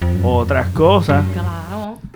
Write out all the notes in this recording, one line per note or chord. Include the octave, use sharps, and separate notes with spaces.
F2
F#2
F2
F#2
G2
G2
F#2